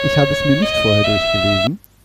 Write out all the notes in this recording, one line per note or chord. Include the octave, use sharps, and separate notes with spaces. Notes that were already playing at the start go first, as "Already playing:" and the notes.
Already playing: C#5
D#5
E5